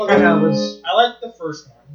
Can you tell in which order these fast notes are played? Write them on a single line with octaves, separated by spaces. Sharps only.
C5 G#4 G#3 D4